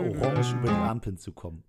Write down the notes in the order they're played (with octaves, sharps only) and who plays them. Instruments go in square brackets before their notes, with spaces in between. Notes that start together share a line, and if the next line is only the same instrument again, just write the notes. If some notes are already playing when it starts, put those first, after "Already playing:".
[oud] D4
B2
F2 G#3 C4